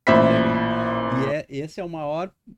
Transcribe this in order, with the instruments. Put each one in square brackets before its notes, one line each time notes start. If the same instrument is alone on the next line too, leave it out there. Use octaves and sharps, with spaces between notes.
[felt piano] A1 A#2 C5 E5 B5 B6